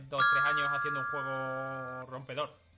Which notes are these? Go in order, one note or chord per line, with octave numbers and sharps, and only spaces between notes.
D6 F6 G#6